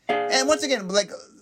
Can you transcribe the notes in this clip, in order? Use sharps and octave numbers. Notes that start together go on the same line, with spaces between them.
G#4 D5 F5